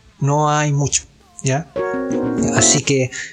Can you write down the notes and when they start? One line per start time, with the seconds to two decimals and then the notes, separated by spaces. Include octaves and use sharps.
1.76 F#4 A#4 C#5
1.94 C4
2.10 B3 D4 D#4 F#4 A#4 C5
2.23 A#2 C4 C#4 D#4
2.38 A#3 C#4 G#4
2.56 E4 F#4 A4 C5 C#5 E5